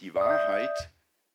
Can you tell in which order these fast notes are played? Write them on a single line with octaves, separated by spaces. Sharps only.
D5 D#6 E5 G6